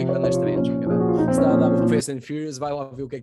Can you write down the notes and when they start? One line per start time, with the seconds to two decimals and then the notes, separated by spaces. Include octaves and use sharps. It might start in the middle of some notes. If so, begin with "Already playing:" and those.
Already playing: C3 F3
0.09 C#5
0.24 C3 F3 C#5
0.34 F4
0.44 D#4
0.56 A#2 F3 C#4
0.87 A#2 F3 G#4
1.00 F#4
1.08 F4
1.18 A#2 F3 D#4
1.28 C4
1.38 C#4
1.49 A#2 F3
1.80 A#2 F3